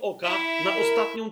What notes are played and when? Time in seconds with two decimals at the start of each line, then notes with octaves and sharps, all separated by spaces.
0.23 E4 E5
0.75 A#4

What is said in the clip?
oka, na ostatnią